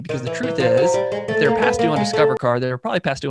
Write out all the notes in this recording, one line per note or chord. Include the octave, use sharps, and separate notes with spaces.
D#3
E3
E3
F3
F#3
G3
G#3
A3
A#3
B3
A#3
G#3
A3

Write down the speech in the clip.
Because the truth is, if they're past due on Discover Card, they're probably past due